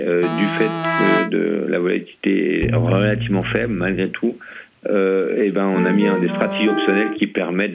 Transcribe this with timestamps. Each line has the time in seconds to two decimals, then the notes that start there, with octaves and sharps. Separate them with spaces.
0.23 E3
0.84 E4
2.62 A1 A#2
5.74 F3 A#3 A4
6.01 A#4
6.25 G3
6.66 D#4 E4 G4